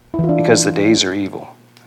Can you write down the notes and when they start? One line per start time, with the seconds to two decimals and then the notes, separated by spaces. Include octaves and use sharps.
0.14 E4
0.19 E3
0.24 F4
0.29 D4